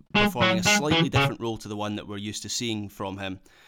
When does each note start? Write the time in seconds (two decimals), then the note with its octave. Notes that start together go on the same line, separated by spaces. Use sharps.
0.15 G#3
0.41 F#3
0.66 G#3
0.91 E3
1.16 C#3